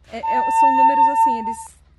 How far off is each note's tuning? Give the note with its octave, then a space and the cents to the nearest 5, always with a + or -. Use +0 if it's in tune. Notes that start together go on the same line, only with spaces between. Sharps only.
A5 +40